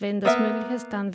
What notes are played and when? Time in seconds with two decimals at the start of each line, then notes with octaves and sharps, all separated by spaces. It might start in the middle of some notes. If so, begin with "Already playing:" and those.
0.25 A#3 B3 A#4 E5